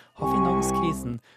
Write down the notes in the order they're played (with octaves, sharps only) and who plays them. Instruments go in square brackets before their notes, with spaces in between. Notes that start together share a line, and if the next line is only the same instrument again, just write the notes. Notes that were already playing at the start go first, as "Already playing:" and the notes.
[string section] C2 [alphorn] G4 [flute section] G#5 C#6